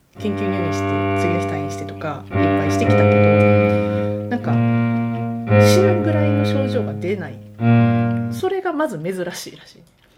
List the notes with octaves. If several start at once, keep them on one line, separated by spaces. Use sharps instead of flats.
G2
G2
G#2
A#2
G#2
G#2
A#2